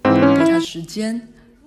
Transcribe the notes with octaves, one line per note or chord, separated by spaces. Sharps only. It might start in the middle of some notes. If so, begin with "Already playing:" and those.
G#2 E3 C4
C#4
E4